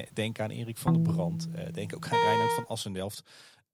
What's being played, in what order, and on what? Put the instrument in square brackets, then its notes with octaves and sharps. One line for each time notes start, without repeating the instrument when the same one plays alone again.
[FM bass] E3
[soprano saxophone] A#4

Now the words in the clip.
denk aan Erik van der Brand. denk ook aan Reinoud van Assendelft